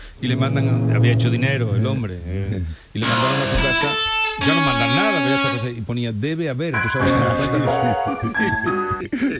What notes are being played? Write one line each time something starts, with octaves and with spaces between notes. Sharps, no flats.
A#2 C#3 E3
C2
E4
A4
C#4
B5 C6 F#6 G#6 D7
B2 C#4 C5 C#6 G6
G#4 A#4 B4 C#5 F5 F#5
D6
A2 A5 G#6
G2 F#4 D#6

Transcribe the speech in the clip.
y le mandan, había hecho dinero el hombre, eh, y le mandaron a su casa, ya no mandan nada, pero ya estas cosas, y ponía, debe haber, tú sabes que Ah, cuenta- sí, sí.